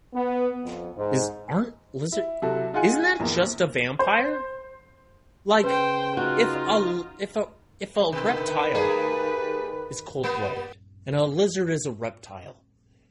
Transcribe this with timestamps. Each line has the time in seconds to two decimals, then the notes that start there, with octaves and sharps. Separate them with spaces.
0.14 B3
0.64 F2
0.97 G#2
2.12 E4
2.42 C3 F#3 E4 F#4 A4
2.73 D#4 F4 G#4 F#5 G#5
3.05 G#5
3.20 A#1 E2 A#2
3.99 C5
5.64 C#3 B4 C5 G5
6.17 D#4 F4 F#4
8.12 B2 D#3 B4
8.75 G3 A3 G#4
10.23 G3 A#3 B3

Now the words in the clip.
is aren't lizard isn't that just a vampire? Like if a if a if a reptile is cold-blooded and a lizard is a reptile,